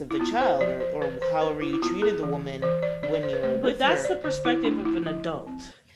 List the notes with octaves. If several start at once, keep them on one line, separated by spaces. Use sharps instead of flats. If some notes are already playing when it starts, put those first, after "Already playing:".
Already playing: D4
E4
B3 F4
C5
F3 D5
C5
E3 B4
C5
D4 B4
E4
E4
B3 F4
G#4
E3
E3 C5
D5
D4 D5
D5
C5
B4
A3 C5
B4
E3 C5
D5
D3 C5
E4
A3 D4
E4
F3
C4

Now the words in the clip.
of the child or or however you treated the woman when you were with her. But with that's her the perspective of an adult.